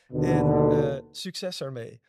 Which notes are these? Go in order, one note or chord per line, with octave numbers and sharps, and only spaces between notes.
D#2 B2 D3